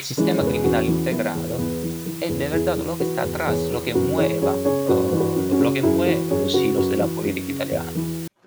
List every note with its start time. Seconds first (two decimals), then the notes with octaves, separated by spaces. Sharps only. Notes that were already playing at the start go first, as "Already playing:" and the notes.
0.17 E3 G#3 C#4
0.37 E2 C#5
0.47 B4
0.55 G#4
0.64 E2 C#4 F#4
0.88 E3
1.12 E3 B3 E4
1.35 E2
1.58 E2 B3 E4
1.83 E3
2.06 E3
2.29 E2
2.52 E2 E4 G#4
2.76 E3
3.00 E3 F#4 B4
3.24 E2
3.47 E2 G#4 C#5
3.71 E3
3.94 F#2 F#4 B4
4.18 E3 G#4 C#5
4.41 F#2 G#4 C#5
4.65 C#3 G#4 C#5
4.88 F#2 F#4 B4
5.12 E3
5.20 F#4 B4
5.36 F#2
5.52 C#4 F#4
5.59 C#3
5.83 F#2 E4 G#4
6.06 E3 F#4 B4
6.30 F#2 G#4 C#5
6.53 C#3 F#4 B4
6.77 F#2 F#4 B4
7.01 E3
7.25 F#2
7.48 C#3
7.71 E2
7.95 E3